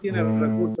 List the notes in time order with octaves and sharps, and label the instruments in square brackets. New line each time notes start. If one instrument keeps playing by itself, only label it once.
[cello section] A2